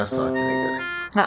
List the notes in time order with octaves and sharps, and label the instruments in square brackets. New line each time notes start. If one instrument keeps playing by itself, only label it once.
[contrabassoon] C3
[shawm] A#5
F4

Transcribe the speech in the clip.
Hı. saatine göre. Yani